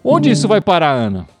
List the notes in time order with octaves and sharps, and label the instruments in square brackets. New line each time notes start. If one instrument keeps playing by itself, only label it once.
[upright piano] D3 G#3 D4